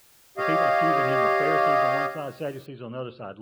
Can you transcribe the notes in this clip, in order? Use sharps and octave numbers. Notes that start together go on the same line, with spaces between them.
G4 C#5 D#5 F5